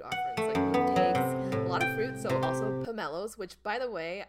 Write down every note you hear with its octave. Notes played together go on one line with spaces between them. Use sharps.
F#5
A3
F#2
B3
F#3
C3
A2
G5
C3
G4